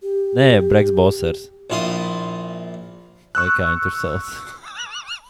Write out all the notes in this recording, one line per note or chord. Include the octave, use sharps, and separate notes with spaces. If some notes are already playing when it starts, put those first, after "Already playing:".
G4
A#1 A#2 E4 F4 C6 D#6
C#6 E6 F#6